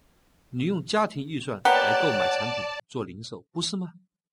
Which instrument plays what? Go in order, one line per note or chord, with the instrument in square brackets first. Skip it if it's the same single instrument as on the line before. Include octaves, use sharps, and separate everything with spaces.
[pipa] A#3 B3 G4 [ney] C#5 [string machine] D5 A5 [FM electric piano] F#5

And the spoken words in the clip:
你用家庭预算来购买产品做零售，不是吗？